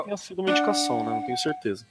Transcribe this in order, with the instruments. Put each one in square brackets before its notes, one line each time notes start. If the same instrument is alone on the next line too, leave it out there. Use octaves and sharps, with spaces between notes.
[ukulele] D4 [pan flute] F#5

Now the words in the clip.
que tenha sido uma indicação, né? Não tenho certeza.